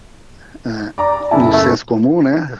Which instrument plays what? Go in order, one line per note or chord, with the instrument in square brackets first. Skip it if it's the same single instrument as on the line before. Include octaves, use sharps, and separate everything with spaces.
[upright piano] D5 A#5 D6
[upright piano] F#1 C#3 A5 [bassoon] E4
[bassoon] A3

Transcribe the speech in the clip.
uh, no senso comum, né?